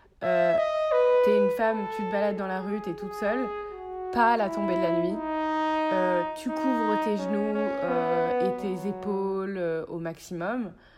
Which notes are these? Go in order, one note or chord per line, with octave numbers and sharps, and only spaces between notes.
E5
D#5
B4
A4
G#4
G#4
F#4
E4
D#4
D#4
C#4
C#4
B3
F#3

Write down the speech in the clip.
Euh, t'es une femme, tu te balades dans la rue, t'es toute seule, pas à la tombée de la nuit. Euh, tu couvres tes genoux euh, et tes épaules au maximum.